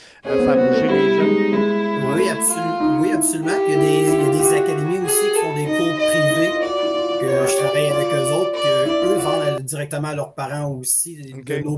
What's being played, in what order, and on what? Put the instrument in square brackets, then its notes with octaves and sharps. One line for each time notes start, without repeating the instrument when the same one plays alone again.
[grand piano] C#4 [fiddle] G#4
[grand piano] C4
B3
C4
[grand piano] B3 [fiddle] F#4
[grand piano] A3
[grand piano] G3 [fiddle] E4
[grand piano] G#3 [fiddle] D#4
[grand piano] G#3 [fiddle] E4
[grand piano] A3
[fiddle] F4
[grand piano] D#4
E4
[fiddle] G4
[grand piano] E4
E4
F4
F4
[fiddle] F#4 [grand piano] G4
[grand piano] F#4 [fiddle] G#4
[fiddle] A4
[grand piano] D#4 [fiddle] D#5
[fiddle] D#5
[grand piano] E4
F4
[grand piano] F#4 [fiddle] D5
[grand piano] E4
F4
F#4
[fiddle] C#5
[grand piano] G4
[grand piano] F#4 [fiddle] D5
[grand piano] F4
[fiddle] D5
[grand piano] E4 [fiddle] D5
[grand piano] F4
[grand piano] F#4 [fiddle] D5